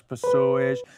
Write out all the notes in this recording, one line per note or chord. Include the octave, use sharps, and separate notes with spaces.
B4